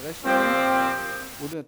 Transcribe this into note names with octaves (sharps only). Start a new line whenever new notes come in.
A#2 F3 C4 G4